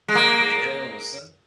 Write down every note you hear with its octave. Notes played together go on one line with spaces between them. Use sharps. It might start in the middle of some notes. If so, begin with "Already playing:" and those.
G#3
A#3